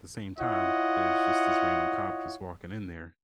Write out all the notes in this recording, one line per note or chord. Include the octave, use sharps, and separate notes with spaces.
E4 F4 C#5 D#5 F#5